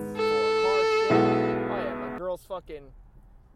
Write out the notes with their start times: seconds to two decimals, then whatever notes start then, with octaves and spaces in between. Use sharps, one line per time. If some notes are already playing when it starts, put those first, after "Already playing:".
Already playing: G#2 B3
0.17 A4
1.10 B1 B2 G#3 B3 E4